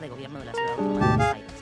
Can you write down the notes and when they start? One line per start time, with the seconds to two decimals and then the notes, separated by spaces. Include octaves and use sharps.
0.54 A#4 A#5
0.78 G3 D4 G#4
1.01 D2 G#2 B2 G4 A5
1.19 G#4 F5